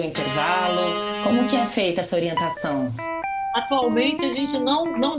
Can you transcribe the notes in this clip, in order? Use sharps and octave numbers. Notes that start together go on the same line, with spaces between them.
G#3 G#4
B5
D5
E4
G5
D#4
F4
D4
E4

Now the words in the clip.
o um intervalo? Como que é feita essa orientação? Atualmente, a gente não, não